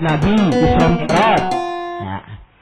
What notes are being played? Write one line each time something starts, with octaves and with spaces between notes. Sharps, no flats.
A#3
G#3
A#3
B3
A#3
G#3
F3
F#3
F#3
F4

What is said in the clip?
Nabi, Isra Mi'raj. Nah,